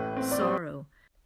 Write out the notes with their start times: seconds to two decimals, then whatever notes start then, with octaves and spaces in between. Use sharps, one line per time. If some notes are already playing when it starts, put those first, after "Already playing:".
Already playing: A1 A2 B4
0.17 C4
0.32 D5
0.40 G3 C5